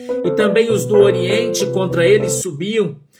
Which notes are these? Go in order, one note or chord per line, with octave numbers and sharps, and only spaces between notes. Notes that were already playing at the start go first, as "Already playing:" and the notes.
Already playing: B3
C4 B4
A4 C5
A3 B4 D5
B2 B4
B4
B2 A4 C5
F3 A4 C5
C3 B4
C2 B4
B4
B3 A4 C5